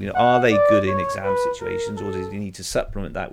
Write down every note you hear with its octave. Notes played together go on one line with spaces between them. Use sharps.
F#5
D5
C#5
B4
A#4
A4